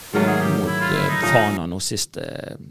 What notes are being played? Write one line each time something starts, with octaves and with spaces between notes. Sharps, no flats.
G#2 D#3 F#3 A3 F4
G#4
G4
E4
F4
E4
D#4
F3 A3 C#4 D#4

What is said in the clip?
mot uh, Fana nå sist, øh,